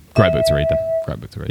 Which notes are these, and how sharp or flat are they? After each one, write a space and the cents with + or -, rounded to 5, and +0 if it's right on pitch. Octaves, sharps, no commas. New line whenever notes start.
E5 -20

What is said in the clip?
Great book to read, them. Great book to read.